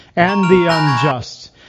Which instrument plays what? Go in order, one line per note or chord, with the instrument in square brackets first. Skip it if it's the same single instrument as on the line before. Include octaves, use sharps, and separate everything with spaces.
[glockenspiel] A#5 C#6
F6 D7 F7
G#5 B5 F#6 G6 A#6 F7
C#6 G#6 A#6
E7